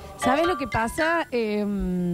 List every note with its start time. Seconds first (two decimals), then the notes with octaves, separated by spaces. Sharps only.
0.22 D5 F5 G#5 D6 B6
0.44 D6 F6 G6
0.72 B5 G#6 C7
0.98 F#6 G6 A6 B6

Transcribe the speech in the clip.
¿Sabes lo que pasa? Eh,